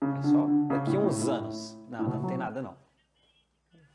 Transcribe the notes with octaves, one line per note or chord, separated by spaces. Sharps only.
C#3
D3
D3
C#3
A2
A2
A2
A2
B2
F#3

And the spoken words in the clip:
É só daqui a uns anos. Não, não tem nada não.